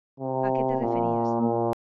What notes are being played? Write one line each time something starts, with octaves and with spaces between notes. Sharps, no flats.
C3
A#2
A#2